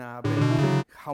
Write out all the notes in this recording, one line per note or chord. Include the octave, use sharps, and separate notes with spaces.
A2 D3
B2 D3
E3
C#3 F#3